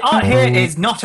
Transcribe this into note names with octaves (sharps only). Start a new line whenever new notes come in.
A3
G2
B2